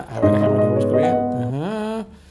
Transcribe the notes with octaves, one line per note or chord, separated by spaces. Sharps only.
G#2 D#5
D#5
G#3
D#5
B3
C#5
B3 D#5
F#5
B3 D#5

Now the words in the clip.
a ver, déjame lo busco bien. Ajá,